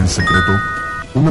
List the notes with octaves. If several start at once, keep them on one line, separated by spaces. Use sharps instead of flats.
A#6
D#6
F#6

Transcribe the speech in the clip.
en secreto? Una